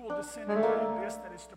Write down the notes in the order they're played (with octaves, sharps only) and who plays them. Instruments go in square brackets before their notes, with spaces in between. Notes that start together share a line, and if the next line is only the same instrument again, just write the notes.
[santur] D4
[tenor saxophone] G#3
A3
[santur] A#3